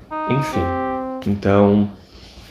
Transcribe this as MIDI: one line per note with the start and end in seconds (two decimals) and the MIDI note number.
0.11 0.51 63
0.53 1.21 60
0.53 1.01 67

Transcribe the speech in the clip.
Enfim. Então,